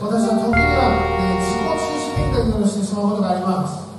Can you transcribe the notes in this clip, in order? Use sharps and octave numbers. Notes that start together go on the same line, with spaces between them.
G4
D#1 F#4 G4 A#4 F5 C7
G#1 C#2 D#3 F#3